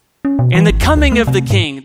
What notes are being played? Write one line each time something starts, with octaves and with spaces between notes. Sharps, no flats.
C#4
B2
E3
G#1
E2
C#2
A3
C3
G#2